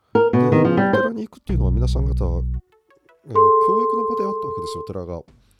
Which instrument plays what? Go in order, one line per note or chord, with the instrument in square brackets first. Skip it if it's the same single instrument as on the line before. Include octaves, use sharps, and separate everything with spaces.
[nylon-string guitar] A#4
B2
D#3
F3
G3
C5
[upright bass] B1
[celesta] G#4 A4 C6